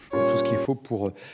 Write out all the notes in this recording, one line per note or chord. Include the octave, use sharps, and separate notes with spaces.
A#2 G3 C#4 F4 C#5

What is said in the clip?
il y a tout ce qu'il faut pour euh,